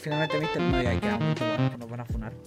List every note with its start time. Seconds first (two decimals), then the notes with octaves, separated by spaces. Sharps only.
0.11 A5
0.30 C5
0.43 A4
0.59 F3
0.73 F4
0.85 F2
1.03 G#3
1.20 D#3
1.41 D#4
1.58 C3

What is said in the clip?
Finalmente viste. No digáis que éramos 20 weones, pues nos van a funar.